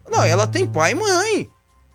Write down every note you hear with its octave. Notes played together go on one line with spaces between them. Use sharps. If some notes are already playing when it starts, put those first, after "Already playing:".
A2